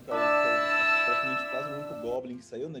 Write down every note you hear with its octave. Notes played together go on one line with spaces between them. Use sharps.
D4 E4 A5 E6